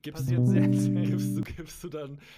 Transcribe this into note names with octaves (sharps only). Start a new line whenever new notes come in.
C3
B2
B2
G3
D4